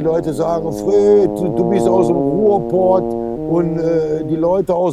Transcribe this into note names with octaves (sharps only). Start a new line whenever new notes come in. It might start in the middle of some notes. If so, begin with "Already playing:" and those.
Already playing: F2
G#2
A#2
C#3
A#2
A#2
D#3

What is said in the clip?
Leute sagen, Fred, du bist aus dem Ruhrport Und äh, die Leute aus